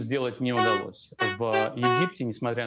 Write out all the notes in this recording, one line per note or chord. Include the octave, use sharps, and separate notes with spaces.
F#4
F#4
G4
F#4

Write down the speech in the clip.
сделать не удалось. В Египте, несмотря